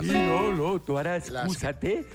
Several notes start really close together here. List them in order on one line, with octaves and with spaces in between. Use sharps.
C#4 F#4 E4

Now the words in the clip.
Sí, no, no, tú ahora Las- excúsate.